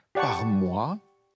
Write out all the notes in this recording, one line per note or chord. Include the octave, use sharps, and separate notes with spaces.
G4 D5 F#5 A5 C#6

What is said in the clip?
par moi,